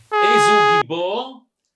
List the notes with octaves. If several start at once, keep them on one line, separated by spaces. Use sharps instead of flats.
G#4